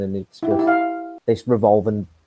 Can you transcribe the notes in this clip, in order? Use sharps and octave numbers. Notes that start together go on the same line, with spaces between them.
E4
G4
E4
F5